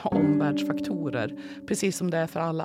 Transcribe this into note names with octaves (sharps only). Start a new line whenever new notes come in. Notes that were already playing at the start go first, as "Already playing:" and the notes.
G3 C#4 D4